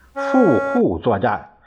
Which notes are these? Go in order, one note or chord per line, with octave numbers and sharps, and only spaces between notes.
C#4